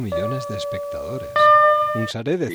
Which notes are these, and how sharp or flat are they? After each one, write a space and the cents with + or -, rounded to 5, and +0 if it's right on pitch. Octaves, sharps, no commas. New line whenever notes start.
D5 -35
D5 +40